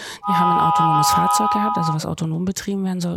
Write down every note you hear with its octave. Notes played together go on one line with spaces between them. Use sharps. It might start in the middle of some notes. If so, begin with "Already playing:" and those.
G#5 B5 D#6